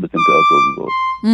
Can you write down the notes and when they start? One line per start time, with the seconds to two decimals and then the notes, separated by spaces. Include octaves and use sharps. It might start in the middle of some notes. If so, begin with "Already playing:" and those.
0.18 D6
0.88 C6